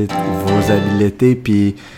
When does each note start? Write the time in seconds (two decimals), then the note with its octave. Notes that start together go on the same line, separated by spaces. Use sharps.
0.09 G2 F3 C4 E4
0.47 C3 E3 A3 D4 B5
0.67 A5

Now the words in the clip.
vos habiletés puis